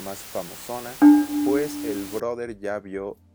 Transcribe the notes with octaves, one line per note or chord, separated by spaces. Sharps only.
D4